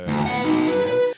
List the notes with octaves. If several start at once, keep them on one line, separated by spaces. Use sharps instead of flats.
D2
B3 F#5
D#4 F#4
B4
B4